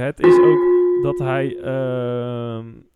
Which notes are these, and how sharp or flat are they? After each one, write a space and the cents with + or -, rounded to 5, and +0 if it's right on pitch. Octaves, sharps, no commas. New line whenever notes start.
F4 +30